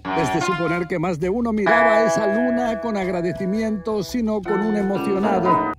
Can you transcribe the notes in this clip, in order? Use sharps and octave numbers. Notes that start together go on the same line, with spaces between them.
F#2
F4
E3 G#5
F3 A4 F#5
C#2 G3
F#1 A2 A#3 B3
A#1 B3 D#4 F4 A4 B4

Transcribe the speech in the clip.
Es de suponer que más de uno miraba esa luna con agradecimiento, sino con un emocionado.